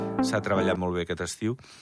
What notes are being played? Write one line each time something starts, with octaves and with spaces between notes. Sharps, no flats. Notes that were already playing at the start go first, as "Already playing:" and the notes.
Already playing: A1 A2 G3 E4 A4
C4
G3 E4 A4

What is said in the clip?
s'ha treballat molt bé aquest estiu